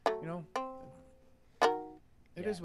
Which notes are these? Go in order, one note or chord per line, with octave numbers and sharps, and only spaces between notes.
F#3 A3
C4
D#3 F#4 A#4